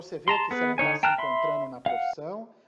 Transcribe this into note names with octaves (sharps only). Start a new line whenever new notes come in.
A5 A#5 C6
B3 G#4 B4
D3 D#4 C#5 G#5
G5 A5 A#5 F6 F#6
E5 B5 C6
F5 F#5